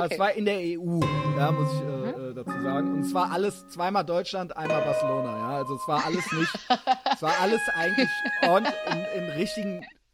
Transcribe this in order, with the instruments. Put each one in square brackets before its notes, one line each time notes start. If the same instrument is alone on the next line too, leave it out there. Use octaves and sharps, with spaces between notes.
[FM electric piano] D3 D#3 [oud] C4
[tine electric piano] F#3 C#4 D#6 A6
[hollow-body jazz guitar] B4 D#5 [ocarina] C6
[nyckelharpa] G#5
D#5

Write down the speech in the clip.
Okay. Mhm. es war in der EU, ja, muss ich äh, äh, dazu sagen. Und es war alles zweimal Deutschland, einmal Barcelona, ja. Also es war alles nicht, es war alles eigentlich on, in, in richtigen